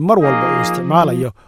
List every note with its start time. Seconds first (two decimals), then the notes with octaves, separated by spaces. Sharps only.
0.21 F3 A#3 D#4 G#4 D#5